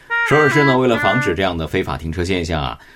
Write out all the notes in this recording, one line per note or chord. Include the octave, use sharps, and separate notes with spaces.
A#4
G4
E4
D4